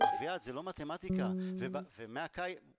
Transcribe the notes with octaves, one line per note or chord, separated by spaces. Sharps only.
G5 G#5
F#3